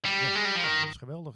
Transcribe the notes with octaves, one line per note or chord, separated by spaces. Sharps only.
G3
G#3
G3
F3
D#3